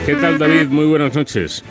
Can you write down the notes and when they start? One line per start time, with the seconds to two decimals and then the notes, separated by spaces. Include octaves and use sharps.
0.12 D4
0.18 C#4
0.44 C#4 D#4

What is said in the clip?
¿Qué tal David? Muy buenas noches.